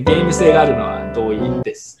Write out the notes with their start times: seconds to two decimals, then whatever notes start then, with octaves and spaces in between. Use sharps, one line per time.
0.06 D2 D3 G3 C4 B4 B5
0.39 D5
0.48 E5
0.56 D5
1.38 C2 B2 F#3 C4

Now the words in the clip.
ゲーム性があるのは同意です。